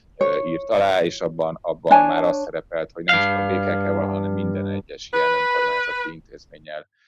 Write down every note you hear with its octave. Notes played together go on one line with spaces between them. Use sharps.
C#5
D4 C#5 G#5 A5
G2 F5
B4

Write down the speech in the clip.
írt alá, és abban, abban már az szerepelt, hogy nem csak a BKK-val, hanem minden egyes ilyen önkormányzati intézménnyel